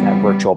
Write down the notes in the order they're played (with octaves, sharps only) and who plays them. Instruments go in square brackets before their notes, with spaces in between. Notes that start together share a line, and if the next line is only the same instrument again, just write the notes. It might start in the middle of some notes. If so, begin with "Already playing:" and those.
Already playing: [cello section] E2 C#3 E3 G3 B3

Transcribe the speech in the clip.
that virtual